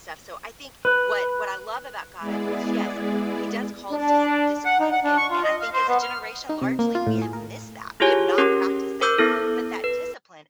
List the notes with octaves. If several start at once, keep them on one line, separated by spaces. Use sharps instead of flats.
B4
G#3 B3 E4 G#4 D5
D4
F#5
D#4
F#5
D4
C#6
F4
D#5
F5
C5
B3
F6
D#4
C3
A#3
F4
A2
G#4
A#4
E4 F4 G4 G#4 C#5 G#5
C#4 G4 A#4
A#4 C5 D6 E6 G6
B3 E4 A4
B4